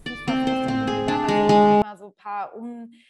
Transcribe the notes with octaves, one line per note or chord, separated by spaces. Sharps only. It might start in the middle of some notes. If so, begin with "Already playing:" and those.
D5
C4
C5
C4
G#4
D4
G#3
G#3